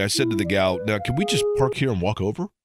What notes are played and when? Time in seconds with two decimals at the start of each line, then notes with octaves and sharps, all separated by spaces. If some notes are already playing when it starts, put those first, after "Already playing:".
0.15 E4
0.44 D5
0.70 B4
0.99 F5
1.20 G#4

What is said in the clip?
I said to the gal, "Now, can we just park here and walk over